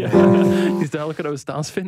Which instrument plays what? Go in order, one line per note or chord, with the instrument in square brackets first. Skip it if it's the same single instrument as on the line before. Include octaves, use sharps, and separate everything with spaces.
[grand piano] F3 G3